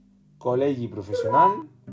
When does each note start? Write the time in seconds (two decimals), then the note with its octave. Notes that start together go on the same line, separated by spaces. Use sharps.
1.12 B4
1.18 A#4
1.24 C#5
1.30 B5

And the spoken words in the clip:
col·legi professional,